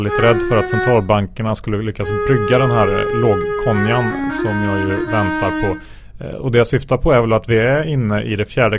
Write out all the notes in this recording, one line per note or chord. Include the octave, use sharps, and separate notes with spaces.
G#4
F#4
F4
F#4
F#4
G#4
F#4
G#4
F#4
C#4
D#4
F4
D#4
D#4
F4
D#4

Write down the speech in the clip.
lite rädd för att centralbankerna skulle lyckas brygga den här lågkonjan som jag ju väntar på. Eh, och det jag syftar på är väl att vi är inne i det fjärde